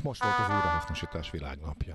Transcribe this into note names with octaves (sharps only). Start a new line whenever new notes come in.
B3
D4